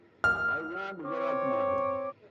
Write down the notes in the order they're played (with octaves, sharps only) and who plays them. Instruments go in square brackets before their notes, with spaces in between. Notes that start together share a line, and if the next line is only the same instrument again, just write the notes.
[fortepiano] F6
[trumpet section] C4 C#5 D6